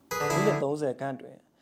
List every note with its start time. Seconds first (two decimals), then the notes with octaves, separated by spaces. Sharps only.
0.11 G#4 B4
0.21 D3
0.30 E4 G#4